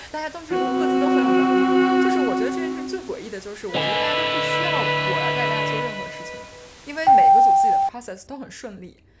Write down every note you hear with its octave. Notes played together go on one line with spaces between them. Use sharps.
C4 F#4
D3 E4 B4 D#5 G#5
G5